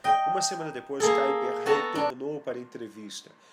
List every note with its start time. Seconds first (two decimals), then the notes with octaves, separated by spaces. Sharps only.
0.04 D#5 G5
1.00 A#3 G#4 A4
1.66 B3 F#4 A4 A5 A#5
1.95 D4